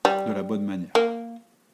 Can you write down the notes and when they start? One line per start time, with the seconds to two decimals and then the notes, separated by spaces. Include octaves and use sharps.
0.05 G3
0.95 A#3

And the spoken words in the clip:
de la bonne manière.